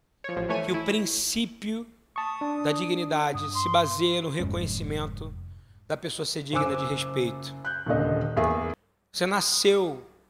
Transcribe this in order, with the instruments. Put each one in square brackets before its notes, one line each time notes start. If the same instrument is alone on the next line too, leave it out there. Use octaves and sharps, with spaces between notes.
[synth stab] F3 C#5
A1 F3
E3 A3 C#5 G#5 D#7
E4
[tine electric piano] A5 C#6 [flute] D#6
[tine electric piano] D4
[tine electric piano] G2 [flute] D#6
[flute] C6
[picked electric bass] F1 G#2 C#4
[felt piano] F#1 C5 G#5 D6 E6
F#6 G6
D#1 C#2 A#2 D3 D#5
E2 A#3 G#4 E5